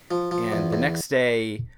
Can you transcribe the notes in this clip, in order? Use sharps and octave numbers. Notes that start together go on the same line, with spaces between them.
F3
F3
E2
E2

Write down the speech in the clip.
And the next day